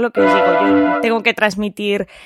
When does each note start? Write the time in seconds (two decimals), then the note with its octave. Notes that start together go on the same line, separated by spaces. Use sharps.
0.15 D4 B4 E5 F5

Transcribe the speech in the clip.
Lo que os digo, yo tengo que transmitir